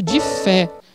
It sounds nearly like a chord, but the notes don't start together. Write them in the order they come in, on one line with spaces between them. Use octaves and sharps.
A4 C#4 D5 B4 D#5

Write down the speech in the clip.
de fé,